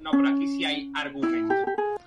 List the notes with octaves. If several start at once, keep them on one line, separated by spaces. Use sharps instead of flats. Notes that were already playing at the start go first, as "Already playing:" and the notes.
C#4
E4
G4
G4
G#4